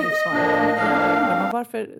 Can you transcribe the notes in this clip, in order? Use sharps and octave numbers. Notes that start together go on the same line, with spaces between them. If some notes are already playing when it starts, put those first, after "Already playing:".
Already playing: D#5
A2 F3 A#3 D4
A2 F3 A#3 D4 F5
G2 F3 C4